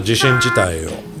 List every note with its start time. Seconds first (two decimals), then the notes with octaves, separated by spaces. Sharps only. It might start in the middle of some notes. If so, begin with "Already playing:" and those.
0.20 G4
0.25 F4